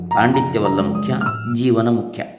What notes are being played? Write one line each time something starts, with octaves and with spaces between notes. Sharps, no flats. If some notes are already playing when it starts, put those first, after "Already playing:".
Already playing: F#2 F3
A#5
C#3 A#5
A#5
G#3
D#6
F6
A2 E6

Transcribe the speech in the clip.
ಪಾಂಡಿತ್ಯವಲ್ಲ ಮುಖ್ಯ, ಜೀವನ ಮುಖ್ಯ.